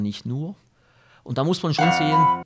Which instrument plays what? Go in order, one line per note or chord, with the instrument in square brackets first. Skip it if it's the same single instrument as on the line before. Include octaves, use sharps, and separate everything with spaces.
[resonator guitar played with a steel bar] F2 F5 F#5
[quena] B5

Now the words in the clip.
nicht nur. Und da muss man schon sehen,